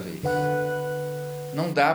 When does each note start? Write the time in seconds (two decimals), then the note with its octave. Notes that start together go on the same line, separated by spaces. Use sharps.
0.23 D3 B4 F#5